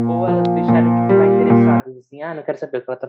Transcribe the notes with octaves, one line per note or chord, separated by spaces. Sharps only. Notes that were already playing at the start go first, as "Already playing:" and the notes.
Already playing: A#2
F3
A#2
G3
A#2